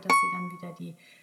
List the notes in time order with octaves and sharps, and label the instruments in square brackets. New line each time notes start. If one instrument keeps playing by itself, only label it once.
[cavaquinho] C#6